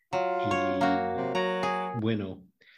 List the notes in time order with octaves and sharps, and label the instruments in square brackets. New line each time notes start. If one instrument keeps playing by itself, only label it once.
[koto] F#3 [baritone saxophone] F4
[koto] C#5
A#3 F#4
[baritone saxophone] C3
[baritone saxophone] F#3 [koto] A#5
[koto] G#4